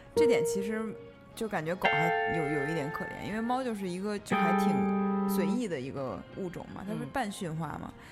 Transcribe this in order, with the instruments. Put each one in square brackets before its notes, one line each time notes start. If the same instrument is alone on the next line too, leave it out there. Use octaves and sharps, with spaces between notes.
[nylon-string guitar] A#4
[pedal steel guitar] A4 F5 G5
G3 G#4 A4 G5